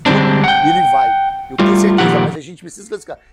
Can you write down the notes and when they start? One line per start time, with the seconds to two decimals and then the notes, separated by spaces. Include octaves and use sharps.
0.06 D3 G3 G#3 C4 D4
0.44 F#5 G5
1.59 G3 A3 F4
1.98 A#2 D#3 F3 F4 G4 F#5